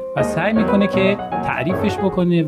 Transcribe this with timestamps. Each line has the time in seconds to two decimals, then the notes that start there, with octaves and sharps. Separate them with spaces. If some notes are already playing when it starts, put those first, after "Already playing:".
0.18 D#2 D#3 G#3 D#5
0.56 E2 D#3 F#3 C#5
0.68 B4
0.80 C#5
0.93 B1 B2 F#3 C#5
1.06 D#5
1.19 F#5
1.32 D#2 D#3 F#3 G#5
1.44 G#5
1.57 E5
1.69 G#1 F#2 D#3 G#3 C#5
1.79 A4
1.89 F#4
1.98 G#4